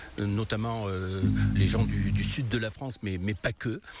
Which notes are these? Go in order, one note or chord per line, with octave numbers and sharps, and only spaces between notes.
G1 G#2 C4